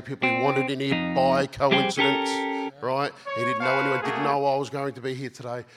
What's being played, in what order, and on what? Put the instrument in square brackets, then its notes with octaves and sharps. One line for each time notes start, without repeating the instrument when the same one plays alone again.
[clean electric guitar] C4
F2 D#4
F2 G3 G4 G#4 C5 G5
C#4 G4 A4 A#4
[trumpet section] C#5
B4 C5 F5 A5 C#6
A3 A#3 F#4 G#4